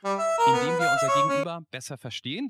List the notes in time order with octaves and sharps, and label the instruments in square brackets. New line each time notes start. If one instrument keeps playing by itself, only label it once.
[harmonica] G3
E5
A#4
B3
B4
F5
E5
C#5
C#4